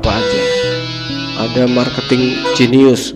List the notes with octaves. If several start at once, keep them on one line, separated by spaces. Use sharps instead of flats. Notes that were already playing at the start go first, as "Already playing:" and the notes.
E3
G3 B4
G3
G3
E3
D#3
C#3
D#3
C#3 B4
D#3